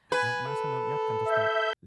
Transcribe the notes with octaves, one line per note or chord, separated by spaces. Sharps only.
B4 G#5
A4
E5 G6